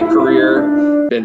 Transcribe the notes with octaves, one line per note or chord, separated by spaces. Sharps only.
E4
E4
D#4
D4